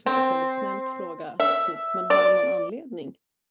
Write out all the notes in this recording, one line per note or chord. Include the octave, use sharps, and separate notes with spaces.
C4
E5
D5